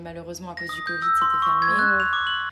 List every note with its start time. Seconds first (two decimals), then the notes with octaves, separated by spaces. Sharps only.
0.57 A#6
0.69 D#6
0.87 G6
1.02 E6
1.22 C6
1.42 C#6
1.62 G#6
1.79 F#6
2.00 F7
2.13 D6
2.27 F#7